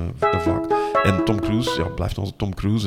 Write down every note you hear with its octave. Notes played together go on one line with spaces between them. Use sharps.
G#4 E5
E4
G#4
C#5 E5
E4
E4
B4